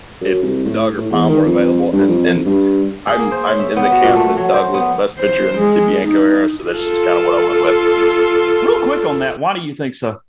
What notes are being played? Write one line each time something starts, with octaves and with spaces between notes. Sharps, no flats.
F#2
C2
A2
A2
E2
D#3
F2
G2
F2
G2
G#4
A#3
C5
C#5
E5
B3
F#4
A#2
A3
F#3
C5
B3
C5
G#3
D#4
F4 A4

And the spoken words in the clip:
if Doug or Palm were available, and and I'm I'm in the camp that Doug was the best pitcher in the Bianco era, so that's just kind of what I went with. Real quick on that, why do you think so?